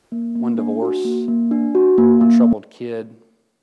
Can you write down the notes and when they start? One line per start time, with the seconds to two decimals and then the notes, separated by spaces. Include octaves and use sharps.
0.12 A#3
0.36 A#3
0.58 D4
0.82 F#4
1.05 A#3
1.28 A#3
1.51 D4
1.75 F#4
1.98 A#3
2.21 A#3